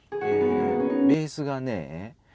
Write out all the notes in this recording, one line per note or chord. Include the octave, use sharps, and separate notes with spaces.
G#4
F#4
D#4
B3
G#3
A#3
B3
C#4
D#4